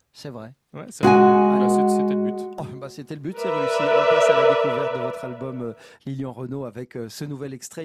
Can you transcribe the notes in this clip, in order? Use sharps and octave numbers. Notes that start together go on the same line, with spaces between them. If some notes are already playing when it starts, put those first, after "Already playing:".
G#3 F#4 F#5 G#5
A#4 B4 D5 E5